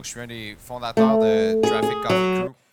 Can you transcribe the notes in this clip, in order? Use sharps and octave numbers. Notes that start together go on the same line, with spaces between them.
A3
G#4
G#4
F#3